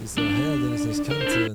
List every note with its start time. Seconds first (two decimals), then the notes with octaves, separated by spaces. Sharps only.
0.18 D4
1.11 A#4
1.21 C5
1.27 D4
1.31 E4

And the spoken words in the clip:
dieser Herr, den ich nicht kannte,